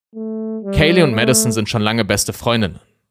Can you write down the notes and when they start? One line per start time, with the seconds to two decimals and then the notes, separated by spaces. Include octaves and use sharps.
0.15 A3
0.64 G3
1.11 A3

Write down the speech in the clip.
Kaylee und Madison sind schon lange beste Freundinnen.